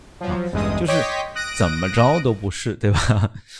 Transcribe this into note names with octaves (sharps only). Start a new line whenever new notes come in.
F3 F#3
A1 E2 G2 G#3 D#6
C#5 D#5 G5 C6 D6 B6
D#6 F#6 A#6 D7